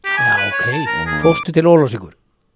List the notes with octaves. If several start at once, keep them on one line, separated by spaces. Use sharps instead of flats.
G4
G#5
B4
C#5
A5
A#4
G#4
D6